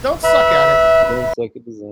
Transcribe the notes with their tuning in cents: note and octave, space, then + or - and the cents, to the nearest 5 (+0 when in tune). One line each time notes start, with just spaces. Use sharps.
B4 +0 E5 -15 B5 -40